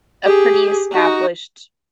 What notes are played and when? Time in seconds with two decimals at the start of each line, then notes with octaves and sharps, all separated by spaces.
0.23 G4 G#4
0.91 D#4 F#4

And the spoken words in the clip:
a pretty established